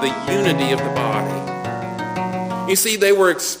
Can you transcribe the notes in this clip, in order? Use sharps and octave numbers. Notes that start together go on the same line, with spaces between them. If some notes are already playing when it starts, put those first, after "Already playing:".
Already playing: G#3 A#3
E4
C#3
E3
B3
C#3
C#3
F#3
B3
F#4
A#2
F#3
D#4
F#3
F#3
A#3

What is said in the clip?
the unity of the body. You see, they were